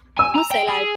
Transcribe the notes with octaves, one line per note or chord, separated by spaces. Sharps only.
G#5 E6
A#5
G5
G#4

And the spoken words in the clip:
那谁来？